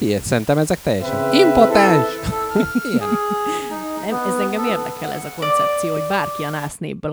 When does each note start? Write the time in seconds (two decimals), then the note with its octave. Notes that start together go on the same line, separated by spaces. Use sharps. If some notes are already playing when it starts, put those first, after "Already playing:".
1.01 C#3 E3 C4 B4 E5
1.68 E4 A4
2.32 A4
2.50 F6
3.01 G#4
3.70 D#4
4.10 B3
4.57 A4
5.04 F#5
5.42 D5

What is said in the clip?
ilyet szerintem ezek teljesen impotens. Ilyenek. Nem, ez engem érdekel ez a koncepció, hogy bárki a násznépből